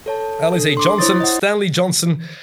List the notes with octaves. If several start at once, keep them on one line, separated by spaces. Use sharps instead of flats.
A4 C#5 A5
D4 A4
C6 D6
E4 C5 C#5 D#6 A6
D#5 F#5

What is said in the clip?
Alice A. Johnson, Stanley Johnson,